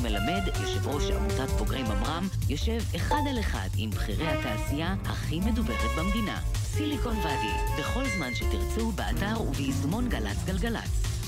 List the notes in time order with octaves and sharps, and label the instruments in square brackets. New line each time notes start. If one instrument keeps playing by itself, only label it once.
[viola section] F5
F#4
G3
C4
[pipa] A5
[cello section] D#4
G2
A3
C#5
[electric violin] G#4
G#4 A5
C#5
C7
F4
[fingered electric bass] A#2 D#3
D#3 B3 C#4
G2
E2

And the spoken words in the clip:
מלמד, יושב ראש עמותת בוגרי ממר"ם, יושב אחד על אחד עם בכירי התעשייה הכי מדוברת במדינה. סיליקון ואדי, בכל זמן שתרצו, באתר וביישומון גל"צ גלגלצ,